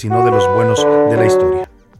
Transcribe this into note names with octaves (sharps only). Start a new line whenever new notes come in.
F#4
B4
D3
F#3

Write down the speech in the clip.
sino de los buenos de la historia.